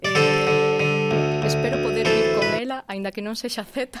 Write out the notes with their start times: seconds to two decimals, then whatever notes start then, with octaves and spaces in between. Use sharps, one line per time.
0.05 D5
0.15 D3 A4 C5
0.47 D3
0.80 D3
1.11 D2
1.42 D2
1.73 D2
2.05 E3 A4 C5
2.42 B4